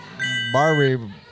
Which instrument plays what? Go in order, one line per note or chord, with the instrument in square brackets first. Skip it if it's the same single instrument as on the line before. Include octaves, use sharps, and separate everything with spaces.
[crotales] G6 B6 F#7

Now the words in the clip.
Barr Reeve,